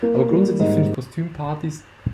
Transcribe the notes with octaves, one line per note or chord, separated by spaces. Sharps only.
A#3
G3
G#2